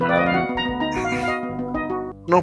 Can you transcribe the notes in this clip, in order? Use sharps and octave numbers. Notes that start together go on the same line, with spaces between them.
B4
D5
D#5
F5
F#4 F#5
B3
A#5
B3
D#4 A#5
F#4
F5
B3
F5
F#4 D#5
B3
B3
D#4 D#5
F#4